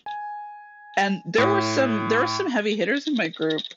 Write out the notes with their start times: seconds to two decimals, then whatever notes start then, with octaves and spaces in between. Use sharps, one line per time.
0.06 G#5
1.38 A2